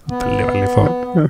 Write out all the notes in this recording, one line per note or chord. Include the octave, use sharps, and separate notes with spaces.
B3